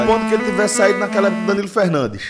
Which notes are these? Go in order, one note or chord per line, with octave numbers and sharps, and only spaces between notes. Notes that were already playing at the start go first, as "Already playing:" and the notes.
Already playing: A3
B3
B3
A3